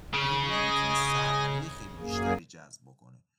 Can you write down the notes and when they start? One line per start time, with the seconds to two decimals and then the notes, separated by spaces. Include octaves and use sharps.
0.14 C#3
0.49 D#5 G#5 A#6
2.00 F#2 A#3 G#4